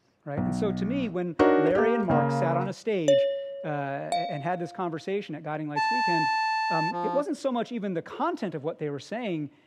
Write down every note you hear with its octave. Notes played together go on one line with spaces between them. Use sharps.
B1
D4 D#4 F#4 A#4 C#5 D#5
A#3 G4
C#3 A#3
C#5
F5
A5
F3